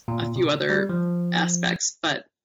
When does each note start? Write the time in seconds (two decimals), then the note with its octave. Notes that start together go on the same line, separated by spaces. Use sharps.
0.08 A#2
0.22 A#2
0.36 C3
0.70 G3
0.89 F3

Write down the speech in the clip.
a few other aspects, but